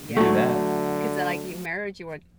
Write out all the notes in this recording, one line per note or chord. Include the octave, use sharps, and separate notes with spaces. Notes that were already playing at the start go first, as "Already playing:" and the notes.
D3 F#3 A3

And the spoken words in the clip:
Yeah. We can do that. Because like in marriage, you would